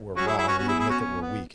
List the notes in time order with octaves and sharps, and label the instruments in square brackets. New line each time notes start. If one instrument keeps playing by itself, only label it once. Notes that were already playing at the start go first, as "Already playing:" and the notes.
[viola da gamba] F#3 [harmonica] C#4 F#4
[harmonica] E4 G#4
E4 G#4
C#4 F#4
[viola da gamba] B3 [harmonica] C#4 F#4
[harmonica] E4 G#4
E4 G#4
C#4 F#4
C#4
B3